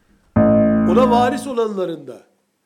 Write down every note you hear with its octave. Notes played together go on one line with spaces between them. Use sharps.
A1